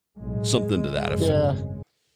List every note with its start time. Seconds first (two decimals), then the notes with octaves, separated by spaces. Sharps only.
0.20 B1 A2 G#3
1.07 G#1 F#2 C#3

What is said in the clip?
something to that effect. Yeah.